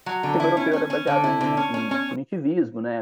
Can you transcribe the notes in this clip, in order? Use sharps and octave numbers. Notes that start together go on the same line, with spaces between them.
F#3
D3
E4
C#4
C#4
C#4
D3
E4
D3
C#4
C#4
C#4